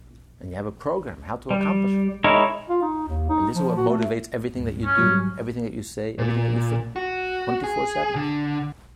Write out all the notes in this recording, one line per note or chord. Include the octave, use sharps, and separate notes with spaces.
G3
G#3 D#4 E4 A#4 C#5
F4
D#4
D#2
D#4
F3
F#4
A3
D2 G#2
C#4
G#2 F#3 G3
A#2
F#4
G#4
D3